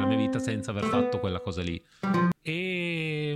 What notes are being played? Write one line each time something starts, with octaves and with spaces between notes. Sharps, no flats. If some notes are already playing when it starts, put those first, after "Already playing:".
Already playing: C4
A3
B3
G3
F3